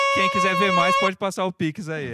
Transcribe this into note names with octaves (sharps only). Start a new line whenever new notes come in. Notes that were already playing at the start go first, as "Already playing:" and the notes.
Already playing: C#5
C#5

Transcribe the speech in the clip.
Quem quiser ver mais, pode passar o Pix aí.